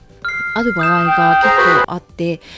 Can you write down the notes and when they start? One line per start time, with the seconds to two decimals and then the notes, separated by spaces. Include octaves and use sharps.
0.25 F6 C7
0.79 D#6 G6 E7
1.07 G5
1.43 G#4 C5 A#5
1.58 F#4 G#4 B4 B5